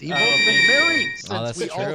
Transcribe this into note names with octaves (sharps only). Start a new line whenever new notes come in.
A#6 D7